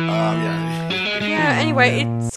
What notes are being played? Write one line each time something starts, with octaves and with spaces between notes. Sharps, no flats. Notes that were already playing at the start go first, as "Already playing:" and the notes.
Already playing: E3
F#3
G#3
G#3
E3
A#2